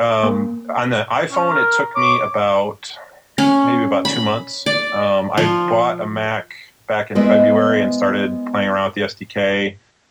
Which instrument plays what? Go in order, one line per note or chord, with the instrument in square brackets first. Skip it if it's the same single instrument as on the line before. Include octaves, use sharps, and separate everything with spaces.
[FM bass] A#3
[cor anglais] C#4
A#4
[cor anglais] C#5 [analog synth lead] D6
[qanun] C#4
B5
D5
F3
[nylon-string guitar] G#3 B3 E4 C5 D#5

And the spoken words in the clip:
Um, on the iPhone, it took me about maybe about two months. Um, I bought a Mac back in February and started playing around with the SDK